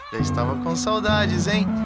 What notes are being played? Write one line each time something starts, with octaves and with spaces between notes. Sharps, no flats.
F#2 D3 B3
F#2 D3 A3
F#3
E3
F#3
A3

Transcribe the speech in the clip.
Já estava com saudades, hein?